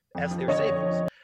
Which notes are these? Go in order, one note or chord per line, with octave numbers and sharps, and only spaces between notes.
F2
F3
D3 C#5 D#5
F2
F3